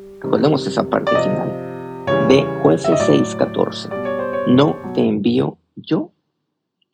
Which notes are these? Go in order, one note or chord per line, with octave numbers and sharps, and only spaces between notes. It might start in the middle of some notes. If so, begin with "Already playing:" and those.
Already playing: G3
C3 D#3 G3
D5
C3 F3 D#5
C#3 E3 G3 C#5
E5
D#5
A2 F#3 D5
B2 G3 D5
C#5
C5
C#5
B2 F#3